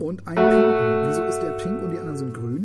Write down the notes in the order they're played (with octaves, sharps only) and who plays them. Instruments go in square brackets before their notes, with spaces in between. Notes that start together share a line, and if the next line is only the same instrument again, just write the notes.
[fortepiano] A3 F#4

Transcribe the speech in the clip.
Und einen pinken. Wieso ist der pink und die anderen sind grün?